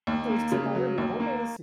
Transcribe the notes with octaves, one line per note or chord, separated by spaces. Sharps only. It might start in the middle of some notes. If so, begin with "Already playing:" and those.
D#2
A#3
C#3
F#3
D#2
A#3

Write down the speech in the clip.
O que, que, é isso que você está lendo? Um romance.